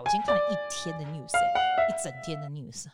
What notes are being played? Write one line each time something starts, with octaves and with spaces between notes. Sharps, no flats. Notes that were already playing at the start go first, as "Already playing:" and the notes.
G#5
D5
F5
F#5
E5